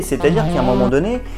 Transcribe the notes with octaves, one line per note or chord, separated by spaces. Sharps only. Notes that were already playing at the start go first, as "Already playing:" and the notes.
F3
D#3
F3
G3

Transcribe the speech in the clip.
C'est-à-dire qu'à un moment donné,